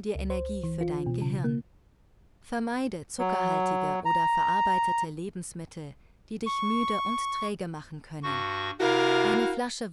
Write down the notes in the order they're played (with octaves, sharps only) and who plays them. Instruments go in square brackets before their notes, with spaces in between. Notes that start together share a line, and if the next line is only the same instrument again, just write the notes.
[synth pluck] C#2
C5
E3
F4
B2
C#3
A#3
[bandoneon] F#3
A#5
[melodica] C#6
[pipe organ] G2 F#4 C#6
[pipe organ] C3 [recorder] E4 [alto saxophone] F#4 [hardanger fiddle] A#4 F5